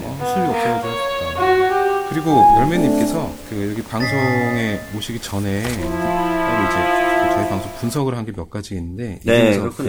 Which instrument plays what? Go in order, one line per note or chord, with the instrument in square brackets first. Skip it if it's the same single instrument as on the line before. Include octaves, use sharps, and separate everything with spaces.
[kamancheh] B3
A#3
C#5
F#4
G4
[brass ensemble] A2 F#3 G#5
A3 C4 D4
[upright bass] A2 C4 [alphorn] C#4 [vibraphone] D#5 D#6 [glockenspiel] A6 B6 C7
[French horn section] F3 E4